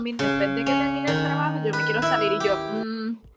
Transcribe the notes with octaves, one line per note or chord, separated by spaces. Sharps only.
C#3
C#4
D#3
B4
E4
G4